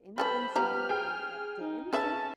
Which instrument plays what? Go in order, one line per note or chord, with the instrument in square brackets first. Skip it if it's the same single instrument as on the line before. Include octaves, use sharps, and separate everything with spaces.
[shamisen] G3 A4 B4 [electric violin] C5 B5
[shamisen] F3 C5 A#5 [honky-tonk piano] B3 G4 [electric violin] F6
[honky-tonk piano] G#4 G5
[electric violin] D#4
[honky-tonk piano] C#4 [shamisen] G#4 B4 E5 [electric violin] A5